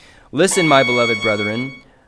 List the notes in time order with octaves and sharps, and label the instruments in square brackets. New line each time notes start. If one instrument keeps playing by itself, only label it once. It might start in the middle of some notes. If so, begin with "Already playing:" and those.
[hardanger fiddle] C#6